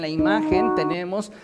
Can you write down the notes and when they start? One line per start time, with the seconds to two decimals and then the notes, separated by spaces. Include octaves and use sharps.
0.19 D#4
0.52 F#4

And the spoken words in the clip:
la imagen, tenemos